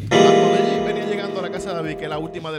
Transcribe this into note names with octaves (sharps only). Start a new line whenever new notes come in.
A#2 E3 G3 G#3 A#3